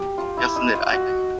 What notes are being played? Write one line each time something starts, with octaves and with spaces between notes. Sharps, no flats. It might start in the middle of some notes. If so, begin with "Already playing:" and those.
Already playing: G4
F4
E4
D#4
F4
F#4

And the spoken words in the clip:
そう休んでる間に。